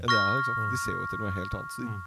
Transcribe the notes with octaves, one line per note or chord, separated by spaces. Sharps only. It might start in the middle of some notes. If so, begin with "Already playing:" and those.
C#6 F6 A#6